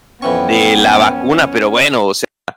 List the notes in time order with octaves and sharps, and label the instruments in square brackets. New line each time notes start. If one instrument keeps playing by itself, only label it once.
[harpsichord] F2 E3 C#6 [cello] B3 [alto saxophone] C#4 [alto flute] G5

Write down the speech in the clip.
de la vacuna, pero bueno, o sea,